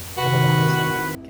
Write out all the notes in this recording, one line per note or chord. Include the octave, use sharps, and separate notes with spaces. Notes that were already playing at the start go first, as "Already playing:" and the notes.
C3 D#3 F#4 B4